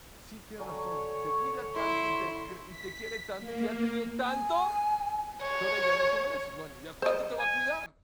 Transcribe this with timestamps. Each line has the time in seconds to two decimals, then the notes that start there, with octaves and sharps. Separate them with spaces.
0.59 D3 F#3 C#5 G#5
1.75 E4 C6
2.69 B6
3.39 A#3
4.28 G#5
5.42 C#5
7.02 C5 D#5
7.39 G#5